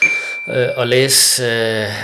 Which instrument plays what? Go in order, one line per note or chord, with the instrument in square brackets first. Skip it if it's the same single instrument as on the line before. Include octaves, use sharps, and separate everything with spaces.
[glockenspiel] D7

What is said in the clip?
øh, at læse, øh,